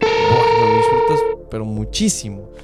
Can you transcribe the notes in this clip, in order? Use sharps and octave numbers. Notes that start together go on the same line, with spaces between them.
A4 A#4